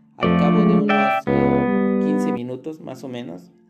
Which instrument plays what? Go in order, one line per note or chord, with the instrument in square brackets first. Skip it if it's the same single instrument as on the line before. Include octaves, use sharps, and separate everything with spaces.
[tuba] F2 [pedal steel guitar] F3 A3 D5
[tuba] G#3
[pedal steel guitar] D5 E5 G5
[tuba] C#2 [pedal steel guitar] B3
[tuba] G3